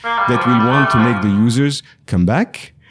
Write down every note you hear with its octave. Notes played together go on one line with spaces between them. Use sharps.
A#3
G3
F3
G3
G3
A3
G3
F3